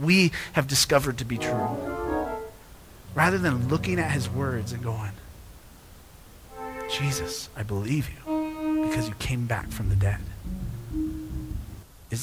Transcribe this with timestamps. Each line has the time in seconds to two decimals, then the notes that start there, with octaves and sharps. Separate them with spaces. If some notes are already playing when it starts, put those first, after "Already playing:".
1.34 B2 D#3 B3
1.51 G#3 A3 B3 G#4
1.68 F#2 C#3 D4
1.85 F4 A4 D5 F5
2.06 D3 B3 C#4 D#4 A#4 C#5
2.24 A4 A#4 E5 F5
3.05 A#1 F#2
6.48 C4 A4
8.27 D#4
9.61 A2
9.84 G2
10.06 F2
10.19 G2
10.45 F#3
10.60 A#2
10.91 D#4
11.06 G#2
11.30 B1
11.50 A#2
11.68 G1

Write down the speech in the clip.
we have discovered to be true. Rather than looking at his words and going, Jesus, I believe you because you came back from the dead. Is